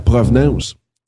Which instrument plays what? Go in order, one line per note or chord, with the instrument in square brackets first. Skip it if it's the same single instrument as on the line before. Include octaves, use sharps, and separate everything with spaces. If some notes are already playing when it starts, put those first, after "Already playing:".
[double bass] C2